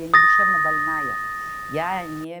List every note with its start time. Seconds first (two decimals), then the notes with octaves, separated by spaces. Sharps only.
0.14 D#6 A6 A#6